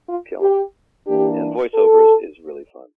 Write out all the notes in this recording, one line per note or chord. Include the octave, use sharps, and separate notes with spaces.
F4
G4
E3 A#3 D4 G4
A4